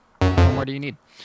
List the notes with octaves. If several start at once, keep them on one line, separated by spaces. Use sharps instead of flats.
F#2
F2